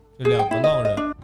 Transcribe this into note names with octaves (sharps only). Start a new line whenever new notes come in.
G#4
G5
E4
D#5
D#5
D4